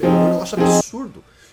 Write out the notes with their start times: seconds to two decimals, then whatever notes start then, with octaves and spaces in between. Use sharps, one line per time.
0.03 F3 C4 D#4 G#4
0.57 F3 C4 D#4 G#4